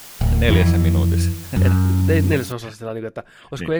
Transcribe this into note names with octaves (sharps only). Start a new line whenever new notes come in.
D1
F2 E3
F#2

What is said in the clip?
Neljässä minuutissa. Et, neljäsosassa sillä niin, että olisiko niin.